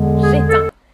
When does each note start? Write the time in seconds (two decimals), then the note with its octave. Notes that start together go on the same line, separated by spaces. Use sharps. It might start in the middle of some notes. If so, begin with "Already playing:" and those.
Already playing: E2 D3 G#3
0.21 G#4
0.49 A4